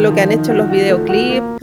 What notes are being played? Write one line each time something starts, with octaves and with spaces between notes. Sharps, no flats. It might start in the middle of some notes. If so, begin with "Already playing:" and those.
Already playing: D#3
F3
D#4
F#4
F#4
A3
F#4
A#3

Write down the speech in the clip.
lo que han hecho en los videoclips,